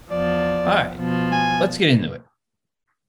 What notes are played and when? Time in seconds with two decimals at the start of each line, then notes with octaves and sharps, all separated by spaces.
0.11 E2 F3 D5
0.96 B2 F3
1.32 G#5